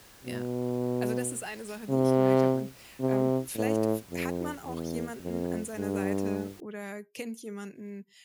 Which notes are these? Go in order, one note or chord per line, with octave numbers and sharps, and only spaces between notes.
B2
C3
C3
A2
F2
E2
F2
G2